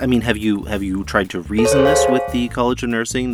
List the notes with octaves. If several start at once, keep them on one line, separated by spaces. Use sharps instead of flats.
A4
C#5
C5
G#4
F5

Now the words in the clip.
I mean, have you have you tried to reason this with the College of Nursing